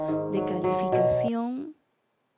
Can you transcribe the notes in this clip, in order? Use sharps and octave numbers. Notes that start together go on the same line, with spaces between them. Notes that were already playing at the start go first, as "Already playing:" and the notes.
Already playing: D#3
G#2
F#3
F#3
B2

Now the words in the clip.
de calificación,